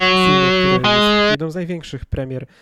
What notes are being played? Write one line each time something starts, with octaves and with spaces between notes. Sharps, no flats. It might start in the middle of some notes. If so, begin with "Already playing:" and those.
Already playing: F#3
G#3